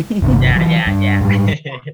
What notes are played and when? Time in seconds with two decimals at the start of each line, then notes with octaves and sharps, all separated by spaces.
0.22 G1 C3 D#3
0.56 E3 F#3
0.87 G2
1.21 G#2 G3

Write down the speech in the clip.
dạ dạ dạ